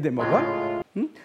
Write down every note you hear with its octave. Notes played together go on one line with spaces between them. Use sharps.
A2 C#3 G#3 F4